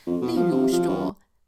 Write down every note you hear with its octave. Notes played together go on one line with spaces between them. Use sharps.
F2
B2
F3
C3
F3
F#2